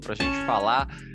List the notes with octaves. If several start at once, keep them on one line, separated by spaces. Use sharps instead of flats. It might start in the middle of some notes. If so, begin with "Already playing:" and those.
C#4 A5